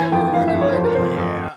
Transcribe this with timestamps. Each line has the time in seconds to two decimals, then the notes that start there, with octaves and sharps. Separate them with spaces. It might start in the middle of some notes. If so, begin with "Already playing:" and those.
Already playing: E3 G#5
0.12 F2 G5
0.33 E3 F5
0.48 E5
0.54 F2
0.61 C#5
0.72 F2 C5
0.84 A#4
0.95 F2 C5
1.17 F2